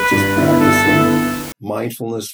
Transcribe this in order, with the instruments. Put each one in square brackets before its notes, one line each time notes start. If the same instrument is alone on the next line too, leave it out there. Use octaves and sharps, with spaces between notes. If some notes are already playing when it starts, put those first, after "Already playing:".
Already playing: [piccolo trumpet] B4
[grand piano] G2
D3 B3 E4
[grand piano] G2 [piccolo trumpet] A4
[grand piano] D3 B3 E4